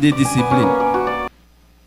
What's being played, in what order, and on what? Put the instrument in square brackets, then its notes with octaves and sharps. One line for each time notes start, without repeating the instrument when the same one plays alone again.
[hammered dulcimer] D5
G#5
B3
C#4
A#3
D5
F#4
D5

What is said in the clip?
discipline.